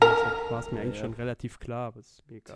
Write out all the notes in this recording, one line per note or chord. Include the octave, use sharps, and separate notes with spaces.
A#4